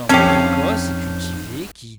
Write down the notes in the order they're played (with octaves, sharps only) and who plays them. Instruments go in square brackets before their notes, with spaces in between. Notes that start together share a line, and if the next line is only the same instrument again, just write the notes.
[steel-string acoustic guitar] F2 D#4 [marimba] C4 [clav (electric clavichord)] C#4 F5 [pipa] G4 A4